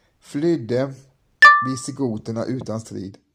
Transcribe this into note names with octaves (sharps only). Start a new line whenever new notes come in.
D6 A6